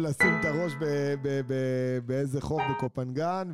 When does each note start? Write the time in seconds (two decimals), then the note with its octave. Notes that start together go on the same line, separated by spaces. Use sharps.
0.20 A3 G#4 B4 B6
2.57 G#4 G5 A#5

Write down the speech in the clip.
לשים את הראש באיזה חוף בקופנגן,